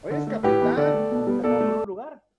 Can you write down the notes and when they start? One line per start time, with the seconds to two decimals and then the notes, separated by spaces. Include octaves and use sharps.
0.10 D3
0.27 A3
0.43 A2 G4 B4
0.61 E3 B3
0.77 D3 A4 D5
0.94 A3
1.11 B2
1.27 G3 B3
1.44 B2 A4 D5
1.60 A3